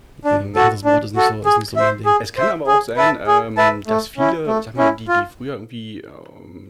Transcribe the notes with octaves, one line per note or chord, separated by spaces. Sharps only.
D4
F#4 A4
D4
F#4 A4
G#4
C5 E5
G#4
C5 E5
G#4
B4 E5 A5
G#4
B4 E5 A5
A3
C#4 E4
A3
C#4 E4
F4